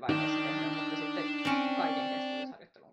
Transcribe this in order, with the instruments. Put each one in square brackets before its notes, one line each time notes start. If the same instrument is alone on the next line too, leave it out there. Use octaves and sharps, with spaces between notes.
[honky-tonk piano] D#3 [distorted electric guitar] D4
[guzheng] C4 C#4